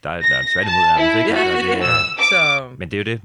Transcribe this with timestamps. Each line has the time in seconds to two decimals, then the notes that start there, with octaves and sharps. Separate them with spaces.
0.22 A#6
0.66 A5
0.97 E4
1.35 F#4
1.82 E6
2.19 D6